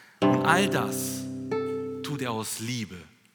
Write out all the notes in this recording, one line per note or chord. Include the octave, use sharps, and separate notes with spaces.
G2 C3
A4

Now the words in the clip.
Und all das tut er aus Liebe.